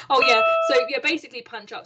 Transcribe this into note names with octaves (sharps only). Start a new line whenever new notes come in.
E5